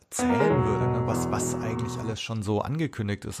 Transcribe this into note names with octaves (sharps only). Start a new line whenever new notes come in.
B3
A#3
G#3
E1 F#3
B2
E2
E1
E1